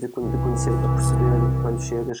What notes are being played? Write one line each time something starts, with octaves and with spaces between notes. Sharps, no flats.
C2 E3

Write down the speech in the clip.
de, de, conhecer para perceber quando chegas